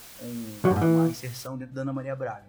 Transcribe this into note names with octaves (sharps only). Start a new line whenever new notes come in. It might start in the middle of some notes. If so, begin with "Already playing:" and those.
F#3
G2
G#2
E3